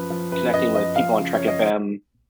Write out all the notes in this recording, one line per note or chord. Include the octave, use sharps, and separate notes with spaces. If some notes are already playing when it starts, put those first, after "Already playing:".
Already playing: F#2 F3 B4
F3
F#2 B4
F#2 D#5
F3 D#5
F3 F5
C#3
F#2 C#5
D#5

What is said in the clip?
connecting with people on Trek FM.